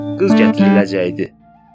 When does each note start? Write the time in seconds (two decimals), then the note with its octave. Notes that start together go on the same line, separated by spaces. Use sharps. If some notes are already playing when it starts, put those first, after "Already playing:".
Already playing: A2 D4
0.30 A3 D4
0.59 G3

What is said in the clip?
qız gətiriləcəkdi.